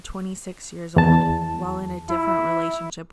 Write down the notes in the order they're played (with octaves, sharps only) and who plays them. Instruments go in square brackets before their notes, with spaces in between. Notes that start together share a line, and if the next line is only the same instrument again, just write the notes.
[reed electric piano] E2 A5
[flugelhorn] E4